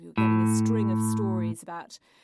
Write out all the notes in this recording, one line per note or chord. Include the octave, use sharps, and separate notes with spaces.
A2